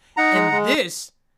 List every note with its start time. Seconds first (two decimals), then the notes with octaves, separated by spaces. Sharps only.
0.17 D#4 F#5 A#5
0.34 G#3
0.52 G#3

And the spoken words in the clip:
and this